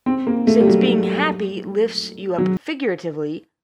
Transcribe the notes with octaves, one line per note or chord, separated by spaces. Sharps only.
C4
A#3
A3
G3
F#3
F#3